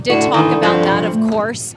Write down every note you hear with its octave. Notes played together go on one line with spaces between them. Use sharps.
A2 D3 F#4
D#3 E3
G2 F3 C4
A3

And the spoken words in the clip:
did talk about that, of course,